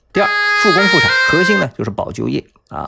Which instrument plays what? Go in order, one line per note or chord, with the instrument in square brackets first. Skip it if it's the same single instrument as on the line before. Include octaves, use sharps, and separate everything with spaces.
[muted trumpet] G#4
A#4
C5